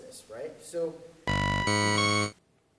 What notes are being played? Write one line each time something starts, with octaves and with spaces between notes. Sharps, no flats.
G1 B5
G#2 C#7
C#6